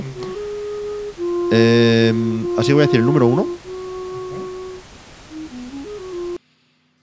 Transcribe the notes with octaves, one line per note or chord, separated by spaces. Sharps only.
F#4
G#4
F4
F4
F4
F#4
D#4
B3
C#4
G#4
F#4
F4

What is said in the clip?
Ujú. Eh, así que voy a decir el número uno. Ujú.